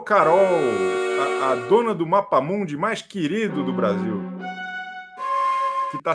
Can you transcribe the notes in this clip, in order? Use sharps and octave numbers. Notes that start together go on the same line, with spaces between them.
A#3 D4 F#4
F#3 C4
F#5
C#5 C6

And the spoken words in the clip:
Carol, a, a dona do Mapa Mundi mais querido do Brasil. Que está